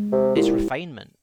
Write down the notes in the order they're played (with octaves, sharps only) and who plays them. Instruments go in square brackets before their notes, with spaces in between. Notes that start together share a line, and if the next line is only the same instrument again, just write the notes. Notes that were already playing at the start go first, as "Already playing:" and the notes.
Already playing: [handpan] G#3
[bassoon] C3
[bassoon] A#2 [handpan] E4 G4